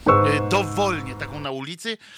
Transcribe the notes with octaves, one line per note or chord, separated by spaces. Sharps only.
G#2 B4 C5 C#6 E6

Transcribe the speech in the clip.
y, dowolnie, taką na ulicy,